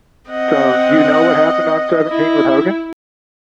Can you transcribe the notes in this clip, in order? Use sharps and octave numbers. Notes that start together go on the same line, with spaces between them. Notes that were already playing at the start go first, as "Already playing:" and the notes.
C4 D#5 F#5
E4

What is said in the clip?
so do you know what happened on 17 with Hogan?